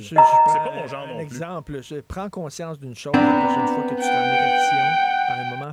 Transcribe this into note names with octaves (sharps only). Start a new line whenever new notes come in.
D#5 A#5
B3 C4 D4 A#5 B5
F#5 G5